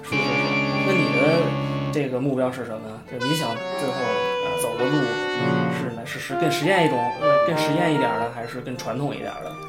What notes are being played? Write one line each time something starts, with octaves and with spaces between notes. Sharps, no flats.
C#3 G#3 D4 C#5 D7
B4
F#3 C#5
B4
D4 F#4
A#2 C#3 F3
F4
A5
D5
D#3
A#4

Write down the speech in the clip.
是是是，那你的这个目标是什么呢？就你想最后啊走的路是呢？是是更实验一种呃更实验一点儿的，还是更传统一点儿的，